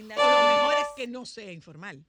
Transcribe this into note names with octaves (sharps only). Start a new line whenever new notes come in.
D5 A5